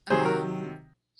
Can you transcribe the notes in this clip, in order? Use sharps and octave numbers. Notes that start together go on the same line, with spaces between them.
C3 D#3 F#3 G#4 C5
F#4 A#4